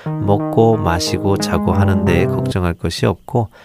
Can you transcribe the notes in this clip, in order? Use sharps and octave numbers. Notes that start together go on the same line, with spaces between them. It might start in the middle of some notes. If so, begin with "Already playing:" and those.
D#3
D#3
D#3
G#2
G#3
G2
C3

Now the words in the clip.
먹고 마시고 자고 하는 데에 걱정할 것이 없고